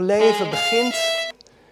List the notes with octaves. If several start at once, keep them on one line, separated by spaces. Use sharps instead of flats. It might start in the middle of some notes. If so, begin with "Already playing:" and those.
G#3
F5
E5